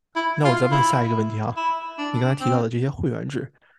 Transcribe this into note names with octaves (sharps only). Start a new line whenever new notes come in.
E4
F4
E4
E4
D4
C4